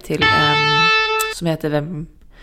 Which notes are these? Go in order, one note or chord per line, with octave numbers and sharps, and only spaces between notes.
A4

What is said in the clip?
til, um, som heter hvem,